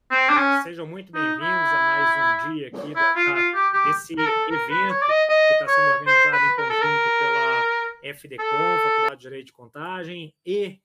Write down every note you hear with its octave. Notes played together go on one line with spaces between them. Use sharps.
C4
D4
C#4
D#4
E4
E4
F4
F4
G4
G4
A#4
A4
A#4
B4
C#5
D5
D#5
D#5
C#5
C5
B4
A#4
A4
A#4
A4